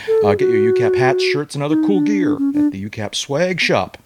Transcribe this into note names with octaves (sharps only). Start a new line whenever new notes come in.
A4
G#4
F#4
D#4
D4
C#4
D4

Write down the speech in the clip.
Uh, get your UCAP hats, shirts, and other cool gear at the UCAP swag shop